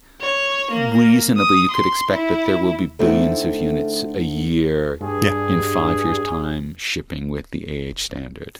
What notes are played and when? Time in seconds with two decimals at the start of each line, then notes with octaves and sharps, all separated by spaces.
0.21 C#5
0.71 A#3
1.38 D#6
1.71 C6
2.11 E4
2.99 D3 A3 C4 D#4 E4
5.01 G2 G#4